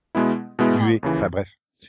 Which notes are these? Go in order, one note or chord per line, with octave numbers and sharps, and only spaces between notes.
B2 G#3 B3 E4
B2 G#3 B3 E4
D#2 C#3 E3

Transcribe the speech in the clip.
muets. Enfin bref.